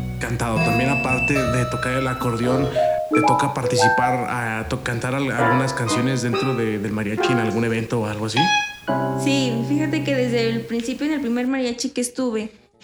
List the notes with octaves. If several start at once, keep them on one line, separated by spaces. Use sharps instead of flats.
E3 A#3 F#4 E7
D5 D#5 E6
A#1 F2 B2
D#5 F5
D#4 A4 E6 D7
D5 G#5 A5 B5
B4
E5 G5 A5 G6
F#5
C#4 E4 A#4 B4 D5 F5
D#4 B4 C6 D#6
G4 D#6 E6
F4 F#4 G#4 G5
G#5
C3 G3 C#4 E4 F#6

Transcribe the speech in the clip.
cantado, también aparte de tocar el acordeón, te toca participar a cantar algunas canciones dentro del mariachi en algún evento o algo así. Sí, fíjate que desde el principio en el primer mariachi que estuve,